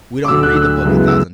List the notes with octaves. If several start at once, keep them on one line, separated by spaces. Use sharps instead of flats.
D6
D2 D3 F#3 E6
F#6
E6
F#2 C#3 G#3 B3 E4
E6